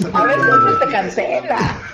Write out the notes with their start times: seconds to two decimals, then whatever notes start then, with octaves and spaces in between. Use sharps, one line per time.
0.15 D#6
0.24 G#6
0.33 C#6
0.43 G6
0.52 E6